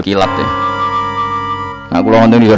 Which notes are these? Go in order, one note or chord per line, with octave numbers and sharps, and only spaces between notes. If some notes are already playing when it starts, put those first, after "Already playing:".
C#2 G2 C#4 A#4 C5 B5 D6
C4 F5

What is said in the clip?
kilat ya. Nah kula wonten ya